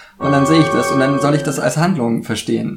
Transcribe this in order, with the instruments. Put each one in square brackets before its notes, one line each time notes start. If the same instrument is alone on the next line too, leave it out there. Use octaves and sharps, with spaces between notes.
[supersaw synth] F2 G6 [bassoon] F#3 [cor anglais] G4 [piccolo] C#6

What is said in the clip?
und dann sehe ich das und dann soll ich das als Handlung verstehen.